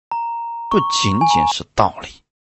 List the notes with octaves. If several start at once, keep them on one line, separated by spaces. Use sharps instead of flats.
A#5
C#6
G#5
A#5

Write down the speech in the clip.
不仅仅是道理，